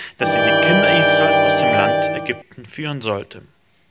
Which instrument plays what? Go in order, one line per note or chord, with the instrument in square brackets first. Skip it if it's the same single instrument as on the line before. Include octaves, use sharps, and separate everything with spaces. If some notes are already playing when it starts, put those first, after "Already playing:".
[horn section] G2 D#3 E3 D5 G5